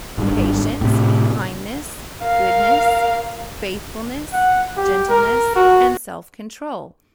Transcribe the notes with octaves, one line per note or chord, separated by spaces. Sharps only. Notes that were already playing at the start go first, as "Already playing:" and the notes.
G#1 G2
A2 C3
A#4 F5
F#5
G4
A#4
F#4